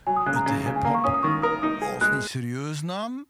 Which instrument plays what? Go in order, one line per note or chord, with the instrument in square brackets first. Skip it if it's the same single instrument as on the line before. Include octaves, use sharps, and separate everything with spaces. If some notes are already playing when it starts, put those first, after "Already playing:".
[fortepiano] F#3 [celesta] G#5
[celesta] D#6
[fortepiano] C#3 [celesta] F#6
[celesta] A#5
[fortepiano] C#3
C#3
[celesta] G#5
[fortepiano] A#3 [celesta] A#5
[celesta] C#6
[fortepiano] C#4 [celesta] D#6
[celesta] D#6
[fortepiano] D#3 [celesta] C#6
[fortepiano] A#4 [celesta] D#6
[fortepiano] D#4 [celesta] D#6
[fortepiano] G#4
[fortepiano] G#3 [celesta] F#6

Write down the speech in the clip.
uit de hip-hop ons niet serieus namen.